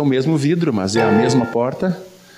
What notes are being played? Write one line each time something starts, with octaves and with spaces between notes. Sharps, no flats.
D3 F4 A4 A#4 C5 F#5 G5 A5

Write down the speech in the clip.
o mesmo vidro, mas é a mesma porta.